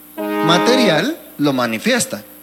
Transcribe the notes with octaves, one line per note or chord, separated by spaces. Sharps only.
G#3 D#4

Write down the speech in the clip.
material lo manifiesta,